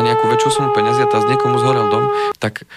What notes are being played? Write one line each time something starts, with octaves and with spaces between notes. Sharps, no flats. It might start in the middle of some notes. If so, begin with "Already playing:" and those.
Already playing: A4
G#4